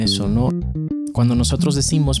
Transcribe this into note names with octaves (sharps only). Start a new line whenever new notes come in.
G2
G1
F3
B1
D#3
D4
A#2
D#2
F3
D#1
C#4
C#2